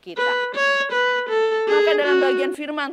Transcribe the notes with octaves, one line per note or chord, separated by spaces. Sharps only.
B4
C#5
B4
A4
G#4
F#4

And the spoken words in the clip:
kita. Maka dalam bagian firman